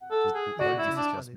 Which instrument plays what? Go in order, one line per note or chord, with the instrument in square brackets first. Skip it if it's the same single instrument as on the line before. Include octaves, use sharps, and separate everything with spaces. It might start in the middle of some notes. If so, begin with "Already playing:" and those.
Already playing: [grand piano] F#5
[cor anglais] A4
G#4
[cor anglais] F#4 [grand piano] D5
[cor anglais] E4
D4